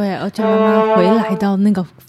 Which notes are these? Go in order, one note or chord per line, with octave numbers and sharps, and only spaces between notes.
A3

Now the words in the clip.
对，而且妈妈回来到那个